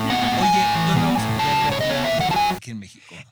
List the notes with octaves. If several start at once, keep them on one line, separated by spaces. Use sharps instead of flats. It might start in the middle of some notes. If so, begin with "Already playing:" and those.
Already playing: A2
B3 F#5
A2
G#5
A2
E3
B3
A2
F#3 A5
G#2
C#5
B3 D#5
C#5
D#3 E5
F#3 F#5
A5
G#5